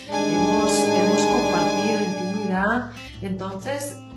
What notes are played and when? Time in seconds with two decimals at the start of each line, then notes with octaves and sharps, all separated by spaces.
0.10 D#3 G3 G#3 D4 G#5